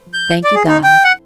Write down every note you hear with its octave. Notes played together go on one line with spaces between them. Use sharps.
G6
D5
G#4
D#4
G5
F#5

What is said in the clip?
Thank you, God.